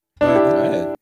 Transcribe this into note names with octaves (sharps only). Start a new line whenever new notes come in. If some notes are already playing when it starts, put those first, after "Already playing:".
D4
E4
G4